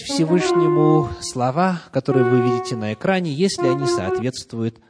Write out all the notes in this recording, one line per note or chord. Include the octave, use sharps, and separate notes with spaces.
C#4
D#4
F#4
F4
F#4
F4
F4
F#4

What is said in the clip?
Всевышнему слова, которые вы видите на экране, если они соответствуют